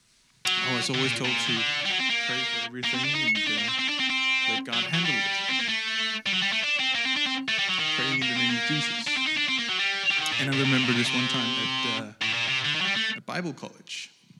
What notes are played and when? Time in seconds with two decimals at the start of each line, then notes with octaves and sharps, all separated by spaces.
0.46 F#3
0.94 D3
1.04 A#2
1.25 A#2
1.46 D#3
1.57 D3
1.85 G3
1.89 F#3
1.99 C4
2.09 A#3
2.84 A#3
2.94 C4
3.04 D4
3.15 D#4
3.36 D#4
3.47 D4
3.58 A#3
3.68 C4
3.79 C4
3.89 D4
4.00 C4
4.10 C4
4.73 F#3
4.94 F#3
5.05 G3
5.49 C4
5.59 A#3
5.69 A3
6.26 G3
6.32 F#3
6.42 G3
6.52 A3
6.64 D4
6.80 C4
6.95 A#3
7.05 C4
7.17 D4
7.26 C4
7.48 A3
7.59 G3
7.69 F#3
7.79 D#3
8.22 A#3
8.35 C4
8.49 A#3
9.08 D4
9.17 C4
9.27 D#4
9.37 D4
9.49 C4
9.59 A#3
9.69 F#3
9.79 G3
10.11 G3
10.17 D3
10.22 D#3
10.32 A#2
10.53 A#2
10.65 C3
10.75 C3
10.85 A#2
10.96 A#2
11.07 C3
12.22 A2
12.33 A#2
12.48 C3
12.65 D3
12.75 D#3
12.81 F#3
12.85 G3
12.96 A3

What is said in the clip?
I was always told to pray for everything and uh, let God handle it. Praying in the name of Jesus. And I remember this one time at, uh, at Bible college.